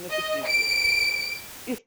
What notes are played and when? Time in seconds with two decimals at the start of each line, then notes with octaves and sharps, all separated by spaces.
0.10 D#5
0.46 D7